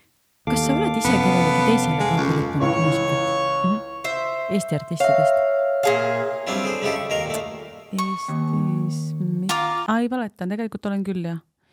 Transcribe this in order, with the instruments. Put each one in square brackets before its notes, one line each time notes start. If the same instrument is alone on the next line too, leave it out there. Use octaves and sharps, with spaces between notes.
[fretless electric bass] D#2 [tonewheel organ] A4 F5 D6
[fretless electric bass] F1 F#2 [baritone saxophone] B3
[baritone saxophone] G#3
C#2
[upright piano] C#2 E3 [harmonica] C#5 C#6
[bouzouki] C5 E5
[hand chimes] C#5 E5 [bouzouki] F5
[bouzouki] A#2 G#4 F5
[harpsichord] F#3 G3 C4 D4 E4 F4
D3 G#4 C5
C#3 G#3 E4 F4 G4 A4
C#6
D#2 D#3 A#4 F5
A#2 A3
[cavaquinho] C#6
[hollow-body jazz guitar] D#2
[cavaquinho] F4 A#5 D6